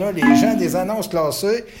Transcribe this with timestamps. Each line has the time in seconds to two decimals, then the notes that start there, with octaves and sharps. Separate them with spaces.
0.22 B3
0.26 D4
0.30 F5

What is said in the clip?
a les gens des annonces classées.